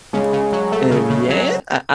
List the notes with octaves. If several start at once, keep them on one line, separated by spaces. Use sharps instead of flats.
C#3 G#3 G#4
C#3
F#3
A3
C#3
C#3
F#3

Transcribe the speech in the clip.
eh, bien,